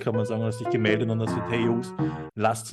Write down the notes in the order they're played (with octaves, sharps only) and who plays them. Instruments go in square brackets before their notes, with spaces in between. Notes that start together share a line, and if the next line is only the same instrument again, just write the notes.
[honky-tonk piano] B4
F4
E3
F2
F#3
D#2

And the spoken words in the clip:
kann man sagen, hast dich gemeldet und hast gesagt, hey Jungs, lasst